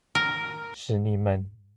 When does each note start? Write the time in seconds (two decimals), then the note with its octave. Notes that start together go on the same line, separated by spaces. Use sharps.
0.15 A#4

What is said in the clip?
使你们